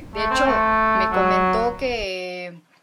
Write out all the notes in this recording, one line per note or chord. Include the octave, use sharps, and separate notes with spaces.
A3
C4
A3
F#3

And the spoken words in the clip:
De hecho, me comentó que